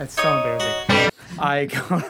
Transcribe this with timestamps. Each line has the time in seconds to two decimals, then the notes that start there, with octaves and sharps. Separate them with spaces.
0.17 D#4 C#5 D#6
0.60 F#4
0.90 F2 B2 G3 D4